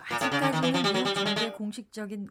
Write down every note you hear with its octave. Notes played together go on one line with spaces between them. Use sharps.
A#2
A2
C#3
D3
D#3
E3
F3
G3
F#3
G3
G3
G#3
G#3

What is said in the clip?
아직까지는 미국 정부의 공식적인